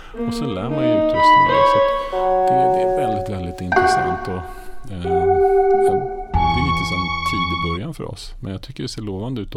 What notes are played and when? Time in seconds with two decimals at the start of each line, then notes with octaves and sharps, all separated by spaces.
0.14 A#3
0.69 D#4
1.15 B5
1.48 C#5
2.13 F#3
3.72 F#4 G5
5.05 G4 F#5
6.34 E2 G#5 A5 C#6